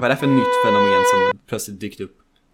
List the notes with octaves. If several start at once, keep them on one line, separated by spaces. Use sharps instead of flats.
B4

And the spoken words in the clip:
Vad är det för nytt fenomen som plötsligt dykt upp?